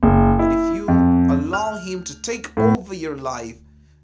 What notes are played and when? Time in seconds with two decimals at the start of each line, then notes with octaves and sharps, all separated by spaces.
0.03 F#1
0.39 E4
0.88 F2
1.53 F6
2.57 A2